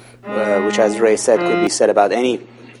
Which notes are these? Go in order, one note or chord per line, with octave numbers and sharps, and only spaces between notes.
G#3
F3